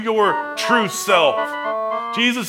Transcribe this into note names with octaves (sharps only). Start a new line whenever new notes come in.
B5
D4 A#5
A3
B5
A#5
F#4
A3 B5
D4 B5
B5
A3 C6
A#3 C6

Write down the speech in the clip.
your true self. Jesus